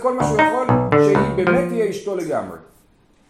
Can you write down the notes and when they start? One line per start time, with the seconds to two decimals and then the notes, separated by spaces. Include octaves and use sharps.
0.20 D2
0.39 D#4
0.69 B1
0.92 D3
1.15 C#2
1.47 F3